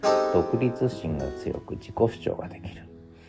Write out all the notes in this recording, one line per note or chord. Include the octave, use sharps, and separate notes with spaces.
G#3 C4 D#4 G4 A4 C5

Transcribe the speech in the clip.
独立心が強く自己主張ができる。